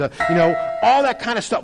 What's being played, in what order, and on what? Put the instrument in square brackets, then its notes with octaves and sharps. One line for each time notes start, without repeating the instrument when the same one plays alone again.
[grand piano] E5 F5 E6 A#6 B6